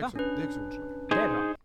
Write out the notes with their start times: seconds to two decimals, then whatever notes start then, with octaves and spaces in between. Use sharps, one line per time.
0.16 C#4 D4 B4
1.11 D#4 G#4 C5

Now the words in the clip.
gjør Ja. ikke, så, vondt, skjønner du. Det er bra.